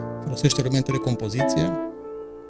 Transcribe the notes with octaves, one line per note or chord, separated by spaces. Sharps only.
F4
E4
C4 E4 C#5 E5